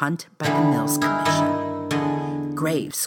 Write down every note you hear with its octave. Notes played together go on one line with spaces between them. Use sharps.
B2 D3 E3 G3
D#4 E4 G#4 A#4
G2 D#3 D#4 E4 D5 D#5
E2 D3 D#5 G#5